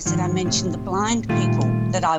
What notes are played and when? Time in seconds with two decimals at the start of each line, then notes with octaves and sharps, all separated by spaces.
0.06 G#2 D#3 F3
0.46 A2 C3
1.29 A#2 D#3 G3 A3 F4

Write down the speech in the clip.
said, I mentioned the blind people that I